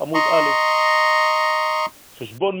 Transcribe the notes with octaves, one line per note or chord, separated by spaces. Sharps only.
D#5 A#5 C6 C#6